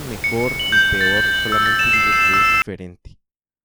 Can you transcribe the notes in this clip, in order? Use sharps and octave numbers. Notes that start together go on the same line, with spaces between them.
C#7
F#7
G6
A6
F#7
E6
A6
E7
C7
E7
E6